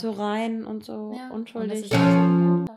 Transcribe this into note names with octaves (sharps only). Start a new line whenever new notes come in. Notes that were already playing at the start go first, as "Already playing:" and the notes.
F3 C#4 A4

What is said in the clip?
So rein und so ja, unschuldig. Und das ist absolut nicht einfach.